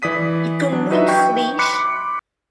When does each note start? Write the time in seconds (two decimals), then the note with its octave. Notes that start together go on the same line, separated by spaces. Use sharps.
0.02 E3 D5 D#6 B6 D#7
0.72 F#3 D4
0.91 D#4 F#4 B4 D#5 E5
1.08 G5 C#6 G6
1.58 B5 C6 D6 F#6 B6 C#7